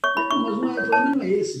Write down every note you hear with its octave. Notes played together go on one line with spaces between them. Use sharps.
C#5 C#6
E4 B5
E4 C#6
E4
E4
C#5
C#5 A5